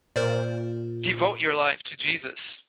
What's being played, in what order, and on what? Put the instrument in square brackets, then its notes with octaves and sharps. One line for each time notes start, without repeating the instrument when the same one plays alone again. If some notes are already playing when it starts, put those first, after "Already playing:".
[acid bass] A#2 [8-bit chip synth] A#4 C5 D5